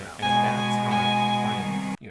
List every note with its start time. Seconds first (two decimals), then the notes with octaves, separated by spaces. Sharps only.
0.21 B2 G#3 G#5
0.57 G#5
0.90 G#5
1.59 C3 D#3 G3